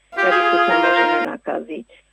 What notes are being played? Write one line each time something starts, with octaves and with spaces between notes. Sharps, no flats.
F4 G4
G#4
G#4
G#4
A#4
C5
A#4